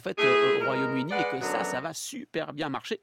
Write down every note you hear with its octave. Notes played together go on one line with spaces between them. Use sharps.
A3 E4 G#4
E3 G#3 A#4
G#3 B4 D5 F#5
F#2 D3 F#3 B3 A#5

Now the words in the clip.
fait euh, au Royaume-Uni et que ça ça va super bien marcher.